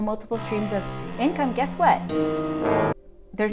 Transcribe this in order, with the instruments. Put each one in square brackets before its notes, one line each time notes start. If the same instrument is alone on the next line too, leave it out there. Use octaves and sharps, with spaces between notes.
[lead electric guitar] C2
F2
[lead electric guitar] F#2 E3 [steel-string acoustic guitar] D#3
[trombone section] G#1 D#2 A2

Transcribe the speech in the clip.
multiple streams of income, guess what? There's